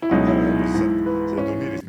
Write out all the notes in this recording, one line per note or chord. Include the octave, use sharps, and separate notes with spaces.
E4
C#2 B2 F#3 D#4
E4
G#2 E3
B4
G#2 E3 C#4